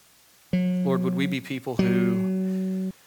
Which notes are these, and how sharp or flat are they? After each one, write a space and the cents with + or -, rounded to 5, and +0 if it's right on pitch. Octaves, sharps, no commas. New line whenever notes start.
F#3 -35
F#3 +30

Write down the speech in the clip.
Lord, would we be people who